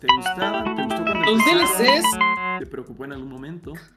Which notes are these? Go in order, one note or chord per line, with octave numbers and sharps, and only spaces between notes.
B5
F#3
F#5
E4 A4
G4
A3 F#4
G4
E4 G4
E5
E4
B5
D#4 C6
F#3 C6
A3 B5
B5
F#3
C6
F#3